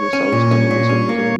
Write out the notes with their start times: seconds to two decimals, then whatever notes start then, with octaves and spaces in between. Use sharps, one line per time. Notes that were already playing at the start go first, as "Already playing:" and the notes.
Already playing: C#5
0.13 C#4
0.32 A#2
0.51 C#4
0.71 A#2
0.89 C#4
1.09 A#3